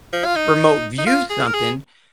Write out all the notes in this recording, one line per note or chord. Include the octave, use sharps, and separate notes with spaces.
F3
F4
D#4
D#4
F4
G#4
A#4
G#4